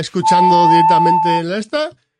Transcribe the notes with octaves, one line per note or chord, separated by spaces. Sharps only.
A5